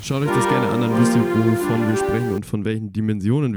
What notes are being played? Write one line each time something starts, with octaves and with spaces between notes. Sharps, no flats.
G3 D4 F4 A#4
F3 A#3 F4 G4
F4
G3 D4 F4
G4